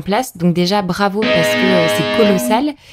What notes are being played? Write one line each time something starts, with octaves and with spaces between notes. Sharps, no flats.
G#3 B3 D#4 D#5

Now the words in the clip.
place. Donc déjà, bravo parce que euh, c'est colossal.